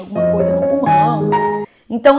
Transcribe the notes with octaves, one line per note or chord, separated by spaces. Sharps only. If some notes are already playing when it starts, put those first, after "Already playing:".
F2 D#5
C#5
C#4
C#5
D#3 G#5
G#3
A#5